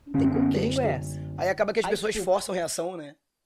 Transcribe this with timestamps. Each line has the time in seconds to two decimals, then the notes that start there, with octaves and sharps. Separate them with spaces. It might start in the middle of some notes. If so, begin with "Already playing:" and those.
0.14 F#2 D3 C#4
0.24 C4
0.34 B3 C#4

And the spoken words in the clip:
Não tem contexto. língua é essa? Aí acaba que as Aí, pessoas tipo- forçam reação, né?